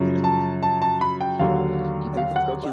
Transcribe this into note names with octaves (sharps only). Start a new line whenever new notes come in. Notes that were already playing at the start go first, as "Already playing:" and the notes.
Already playing: F#2 C#3 F3
A5
A5
A5
B5
G5
D#2 D3 F#3 F5
F5
F#5